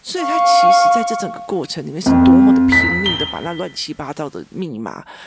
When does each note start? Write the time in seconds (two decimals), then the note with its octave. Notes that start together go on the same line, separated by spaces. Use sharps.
0.19 F5 C#6
2.06 F2
2.72 B6
3.06 G7